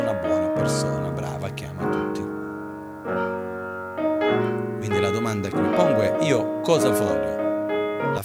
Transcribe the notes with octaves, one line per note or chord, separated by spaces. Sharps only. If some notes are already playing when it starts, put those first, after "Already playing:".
Already playing: D#2 C#4 D#4
D#4
C#2 C#3 A#3
F#2 D#3 G#3 F#4
F#2 F#3 A#3
D#4
G#4
A#2 G#3 F#4
G#4
G#2 D#3 F#3 A#3
D#4
C#4
D#4
G#2 G#3 D#4
C#4
D#4
G#4
C#3 A#3 A#4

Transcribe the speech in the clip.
una buona persona, brava, che ama tutti. Quindi la domanda che mi pongo è, io cosa voglio? La